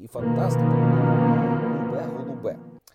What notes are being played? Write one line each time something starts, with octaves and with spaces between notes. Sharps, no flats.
B2 D#3 F3 A#3 B3 C#4